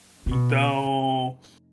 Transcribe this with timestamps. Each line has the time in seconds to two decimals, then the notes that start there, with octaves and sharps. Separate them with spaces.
0.26 C#3
0.31 B2